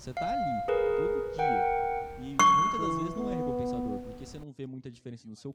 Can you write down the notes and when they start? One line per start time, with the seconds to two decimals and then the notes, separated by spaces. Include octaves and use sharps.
0.17 F5
0.68 G#4 A#4 B4
1.38 A#4 F#5 G5
2.39 C#6
2.79 E3
3.17 B3